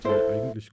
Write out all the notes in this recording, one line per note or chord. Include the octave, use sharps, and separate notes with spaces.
E4 A4 C5